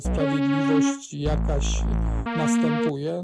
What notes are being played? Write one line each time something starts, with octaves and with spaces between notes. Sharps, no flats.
B1
C#4
A1
A1
A1
A#3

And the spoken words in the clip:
sprawiedliwość jakaś następuje,